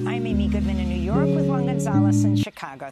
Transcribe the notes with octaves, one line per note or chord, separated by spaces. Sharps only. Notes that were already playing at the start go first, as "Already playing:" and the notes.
Already playing: B2 G#3 D4 F#4
D2 D3 G#3 B3
D3 F#3 C#4 G#4 C#5
A2 G#3 D4